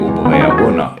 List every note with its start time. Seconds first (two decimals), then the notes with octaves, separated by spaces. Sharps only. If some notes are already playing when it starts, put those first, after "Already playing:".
Already playing: G#3
0.08 E2
0.25 D#3 B3
0.33 C#4
0.41 E2 D#4
0.50 F#4
0.58 B3 G#4